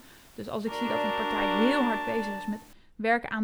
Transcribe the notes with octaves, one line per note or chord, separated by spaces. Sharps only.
D4 F#4 A#4 A5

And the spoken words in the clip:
Dus Dus als ik zie dat een partij heel hard bezig is met werken aan